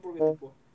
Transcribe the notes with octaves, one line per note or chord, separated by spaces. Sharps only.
D#3